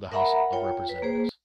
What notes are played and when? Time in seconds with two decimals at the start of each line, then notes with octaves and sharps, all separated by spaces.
0.12 A#4 E5 F#5 A#5 B5
0.52 F4 C#5 G5
0.89 B4
1.02 A#3 G#4 C5